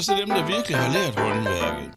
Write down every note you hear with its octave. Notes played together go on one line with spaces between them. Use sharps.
G4
A2 G3 B3 G4
D5
E2 C3 E3 C5
C5
D2 D3 G3 B4
B4
C5
A2 F3 B3 D5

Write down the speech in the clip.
så dem, der virkelig har lært håndværket.